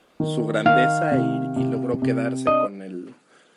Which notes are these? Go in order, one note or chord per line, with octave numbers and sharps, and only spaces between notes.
D#3
D#3 F5
C3
C3
C3
D4 D#5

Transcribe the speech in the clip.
su grandeza y, y logró quedarse con el